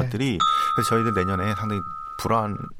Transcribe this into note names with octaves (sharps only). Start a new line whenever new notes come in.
D#6 E6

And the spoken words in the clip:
것들이 그래서 저희들 내년에 상당히 불안